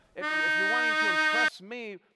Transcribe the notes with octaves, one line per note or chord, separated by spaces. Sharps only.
D#4